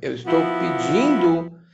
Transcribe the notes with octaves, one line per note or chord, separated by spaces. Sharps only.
F3 B3 E4 F#4